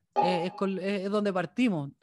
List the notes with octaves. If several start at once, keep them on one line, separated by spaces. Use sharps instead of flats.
D#5 G#5 A5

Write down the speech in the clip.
es, donde partimos.